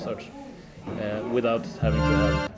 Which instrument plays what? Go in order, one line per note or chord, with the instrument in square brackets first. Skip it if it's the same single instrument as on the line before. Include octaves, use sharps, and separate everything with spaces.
[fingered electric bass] C#2 D#3 [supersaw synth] D4 C5 F6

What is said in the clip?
such uh, without having to have